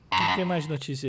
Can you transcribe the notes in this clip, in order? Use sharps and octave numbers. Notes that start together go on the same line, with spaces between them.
F#2
G2
F#2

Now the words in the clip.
O que, que tem mais de notícia